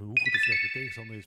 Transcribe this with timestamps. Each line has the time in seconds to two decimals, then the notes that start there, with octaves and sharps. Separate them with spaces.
0.17 D#7
0.26 B6
0.34 A6
0.43 E7
0.52 C#7